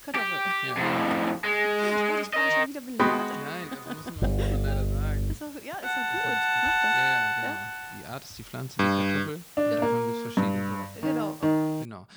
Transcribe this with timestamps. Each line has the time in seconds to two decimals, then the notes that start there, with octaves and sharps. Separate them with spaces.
0.15 G4
0.77 F2 A2
1.44 G#3
2.33 A#4 D#5
3.00 G#3 B3 F#4 G5 B5 C6
4.22 G1
5.84 F#5 A5
8.79 G2
9.57 D4
9.82 A#3
10.37 G2
11.03 D#3
11.42 D#3